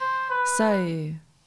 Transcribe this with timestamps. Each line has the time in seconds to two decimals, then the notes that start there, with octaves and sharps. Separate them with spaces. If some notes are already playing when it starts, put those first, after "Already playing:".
Already playing: C5
0.30 B4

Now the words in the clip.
så, øh,